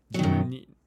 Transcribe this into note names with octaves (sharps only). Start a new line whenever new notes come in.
F#2 D#3 F#3